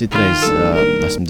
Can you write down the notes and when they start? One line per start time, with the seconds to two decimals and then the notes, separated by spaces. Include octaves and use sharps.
0.12 D#3 F4
0.43 G3 A#3 D4 A4
0.74 D#3 A#4